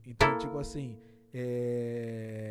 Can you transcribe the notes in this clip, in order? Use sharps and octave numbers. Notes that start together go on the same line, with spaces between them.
A#3 E4 A4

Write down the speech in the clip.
Então, tipo assim. É...